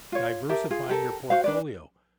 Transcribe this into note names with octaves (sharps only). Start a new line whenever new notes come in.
F4 C#5
G4 A4 A#4 E5
F4 G#4
G4 A4 A#4
F#4 C5 F5
D4 B4 D5